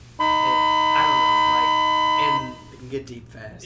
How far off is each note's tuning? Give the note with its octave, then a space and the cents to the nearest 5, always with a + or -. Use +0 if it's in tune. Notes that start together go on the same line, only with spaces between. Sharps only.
D#4 +0 B5 +30